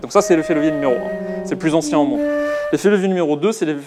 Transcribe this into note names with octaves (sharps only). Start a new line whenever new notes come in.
D#5
F#3 G3
D4
D5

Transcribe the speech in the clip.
Donc ça, c'est l'effet levier numéro un. C'est le plus ancien au monde. L'effet levier numéro 2, c'est